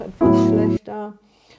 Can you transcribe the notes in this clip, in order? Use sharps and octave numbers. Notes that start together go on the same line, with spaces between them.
A2 F#3 B3 E4